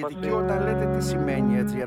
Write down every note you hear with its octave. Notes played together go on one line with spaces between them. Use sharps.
C#2 C#3 F#3
F#3
G#3